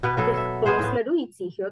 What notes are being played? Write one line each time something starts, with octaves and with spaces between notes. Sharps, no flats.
B2 B3 B4
F#3 B3 A4
A4 E5
B3 G#4 C5
A2 B3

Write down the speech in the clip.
těch plnosledujících, jo?